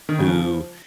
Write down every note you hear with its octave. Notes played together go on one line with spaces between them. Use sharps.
D#3
C#3
F3